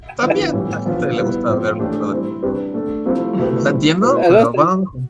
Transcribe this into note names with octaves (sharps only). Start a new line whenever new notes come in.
D3 F3 B3 E4 B4
A2 E3 G3 B3
D3 F3 B3
G3 B3 E4 B4
A2 F3 C4 F4 C5
E3 A3 D4 G4
G3 C4 E4
C3 G3 D4 G4 B4
A3 D4 A4
C3 F3 A3 C4 E4
B2 A3 E4 G4 B4
G3 C4 E4
B2 A3 E4 B4